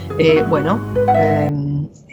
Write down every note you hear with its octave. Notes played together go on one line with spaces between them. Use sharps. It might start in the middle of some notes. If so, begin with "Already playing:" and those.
Already playing: F#2 C#3 E3
G#4
E4
G#1 G#2 G#3 F#4
F#4
B4
F#5
E5